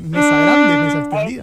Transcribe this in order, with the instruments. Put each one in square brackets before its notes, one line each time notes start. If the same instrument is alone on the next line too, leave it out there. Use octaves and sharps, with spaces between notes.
[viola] D4